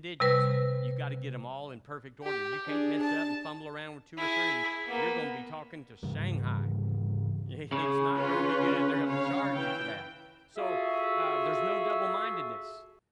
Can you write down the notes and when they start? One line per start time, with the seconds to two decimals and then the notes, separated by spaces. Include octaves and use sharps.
0.20 C3 G3 B4
2.23 G4
2.66 D4 G#4
3.02 A5
4.18 E4 G#4
4.86 A#3 B3
6.03 G#2 C#3 E3 G3
7.72 C#3 G#4
8.14 C#4 F4 B4
9.05 C#5 F5
9.53 E3 G5
10.57 F4 F#4 G#4 A4 E5